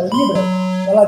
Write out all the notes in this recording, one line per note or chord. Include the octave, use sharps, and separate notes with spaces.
B5 C6
F#3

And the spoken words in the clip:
A Libra ela